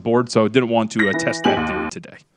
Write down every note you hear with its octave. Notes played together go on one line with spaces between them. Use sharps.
A#6
E3
G#2 G4 G#5 F#7
D#2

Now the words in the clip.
board, so I didn't want to uh, test that theory today.